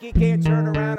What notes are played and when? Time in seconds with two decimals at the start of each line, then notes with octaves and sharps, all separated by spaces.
0.15 E3
0.45 D#3
0.74 D3